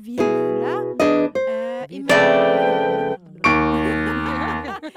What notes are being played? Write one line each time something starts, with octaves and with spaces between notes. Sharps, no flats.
B2 E4 G#4
E2 D4 G#4 B4 D#5
C5
F2 C#3 A3 C4 B4 D5 G5
D#2 C#6 D7